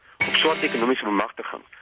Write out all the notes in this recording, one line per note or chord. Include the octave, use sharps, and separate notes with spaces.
E2 G3 C#7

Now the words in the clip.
op swart ekonomiese bemagtiging